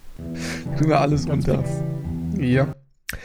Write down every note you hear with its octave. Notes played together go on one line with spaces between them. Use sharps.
E2
C#3 E3 G3
E2
C#3 E3 G3
E2
C3 D#3